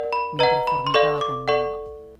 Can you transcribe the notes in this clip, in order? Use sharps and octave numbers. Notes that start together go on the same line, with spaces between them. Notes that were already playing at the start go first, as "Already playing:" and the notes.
Already playing: A#4 D5 F#5
B5
B4 D#5 F#5 A#5
B5
C6
A4 D5 F5 C#6
D6
A4 D5 F#5 C#6